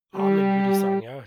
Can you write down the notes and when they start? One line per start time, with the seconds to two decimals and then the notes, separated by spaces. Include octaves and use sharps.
0.16 G3 G4